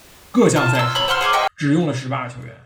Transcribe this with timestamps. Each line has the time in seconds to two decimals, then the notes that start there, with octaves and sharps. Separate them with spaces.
0.56 F4 A5
0.75 C6 E6
0.95 C#5 B5
1.08 C5 F#5 C6 F6
1.21 G#4 F#5 G#5 D6
1.33 D#5 E5 G5 C#6